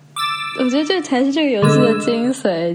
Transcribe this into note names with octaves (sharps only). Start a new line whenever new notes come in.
D6 E6 A6
D3 G#3 E6